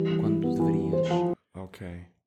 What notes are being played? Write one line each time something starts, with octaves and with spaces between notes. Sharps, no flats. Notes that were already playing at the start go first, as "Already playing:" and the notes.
Already playing: E3 G3
E3
E4
B3
E3
E3
C5
F3